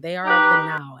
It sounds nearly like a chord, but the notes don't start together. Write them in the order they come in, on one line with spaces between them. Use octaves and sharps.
D#4 G4 B4